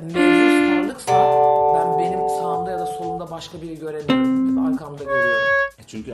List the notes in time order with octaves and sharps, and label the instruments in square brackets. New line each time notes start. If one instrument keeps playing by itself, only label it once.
[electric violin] D4 F4
[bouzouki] C3 D4 [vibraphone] A4 F#5
[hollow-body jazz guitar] C4
[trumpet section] C#5